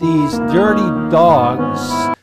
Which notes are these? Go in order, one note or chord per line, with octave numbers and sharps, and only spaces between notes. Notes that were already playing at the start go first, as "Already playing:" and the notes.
D#2 E4
E4
A#3
D#4
C#4 D#4
D#3 A#3
G#2 B3
B3 C#4
E4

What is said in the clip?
these dirty dogs